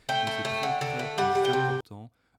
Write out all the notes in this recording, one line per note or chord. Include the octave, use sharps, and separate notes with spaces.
A3 G5
A3
A3
D3
D3
A3
G3 F#5
G3
G5
C3